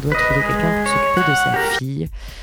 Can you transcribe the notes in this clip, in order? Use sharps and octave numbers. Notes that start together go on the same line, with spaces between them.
B4 D#5
G#3
C#5
F#5
G4 A#4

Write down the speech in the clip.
doit trouver quelqu'un pour s'occuper de sa fille.